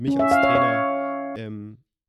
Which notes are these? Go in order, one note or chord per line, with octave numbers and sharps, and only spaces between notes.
C#4
E5
F5
C#5
C#5